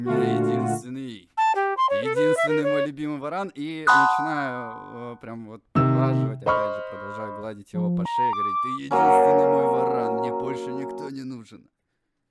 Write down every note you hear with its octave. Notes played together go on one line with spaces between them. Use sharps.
A#2 D3 A3 F4 F#4
A5
G4
C6
C#5
A4
B4
E5
A#4
C#5
F#5 A5 B5 C6 D#6 F#6
C3 D#3 E6
C5 D#5 B5 C#6 F6
F3
A#5
D6
F#3 A#3 C#4